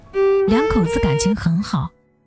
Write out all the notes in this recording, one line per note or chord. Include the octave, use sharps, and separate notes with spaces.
G4
A4
A#4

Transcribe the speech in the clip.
两口子感情很好，